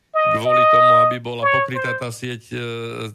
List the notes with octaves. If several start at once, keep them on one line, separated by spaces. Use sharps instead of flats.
D#5
D#5
C#5
C5